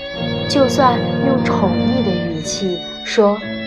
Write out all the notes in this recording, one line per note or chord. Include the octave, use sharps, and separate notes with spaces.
G2 A#2 D#3 F3 A#3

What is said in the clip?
就算用宠溺的语气说